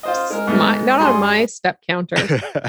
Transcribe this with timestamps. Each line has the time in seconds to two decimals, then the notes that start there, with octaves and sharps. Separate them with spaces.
0.03 F4 C5 D#5
0.30 G#3 A#4
0.47 G#2 A3 B3 F6
1.00 G2 G#4 G#5 C6 D#6